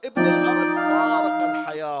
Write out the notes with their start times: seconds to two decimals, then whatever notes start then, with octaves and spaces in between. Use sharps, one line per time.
0.17 F3 D#4 D5 D#5 G5
0.76 F5